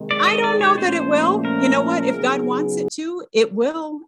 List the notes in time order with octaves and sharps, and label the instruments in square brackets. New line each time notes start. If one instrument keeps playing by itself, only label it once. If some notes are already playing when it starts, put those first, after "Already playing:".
Already playing: [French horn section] C3 D#3 G#3
[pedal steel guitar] D5
D#5
D5
C#5
[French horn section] A#2 F3 A3 C#4 [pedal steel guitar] C5
[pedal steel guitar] A#4
[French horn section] C#3 F#3 B3 D#4 G#4